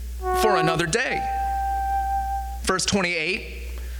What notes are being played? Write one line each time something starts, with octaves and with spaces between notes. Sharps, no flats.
F#4
G5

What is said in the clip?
for another day. Verse 28